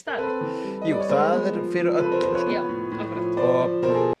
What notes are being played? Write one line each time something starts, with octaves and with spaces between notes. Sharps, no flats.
A#4
C4 A4 B4
E3
G3
D#5
G3 D5
C#5
G#3 A#4 C5
B3
F3
F3
C3 A4 B4
A#4 C5
F3 A#4 C5
B4 C#5
B3
A2
A2
F3
F3 C5 D5
F3
B2 A#4 C5
A4
G#4 A#4